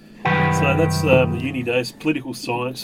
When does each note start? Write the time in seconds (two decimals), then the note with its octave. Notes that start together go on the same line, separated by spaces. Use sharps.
0.25 C2 F#2 D#3 G4 B4 F#5